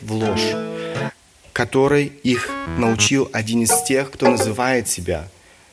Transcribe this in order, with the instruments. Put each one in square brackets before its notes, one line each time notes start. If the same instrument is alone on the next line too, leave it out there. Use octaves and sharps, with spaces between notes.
[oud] G#2 A3 F4
E3
C#3 F3 A3
[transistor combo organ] D#6
C#4
E2
G3
G#2
[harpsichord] A#4 F#5 D6
C4 D4 G#4 C#5
C4 G4